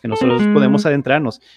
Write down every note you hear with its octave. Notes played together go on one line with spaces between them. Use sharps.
A4
C4
A#4
G#3